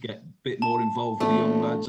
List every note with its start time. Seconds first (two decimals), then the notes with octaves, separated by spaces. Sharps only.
0.62 A5
1.20 E1 A3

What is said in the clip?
get a bit more involved with the young lads.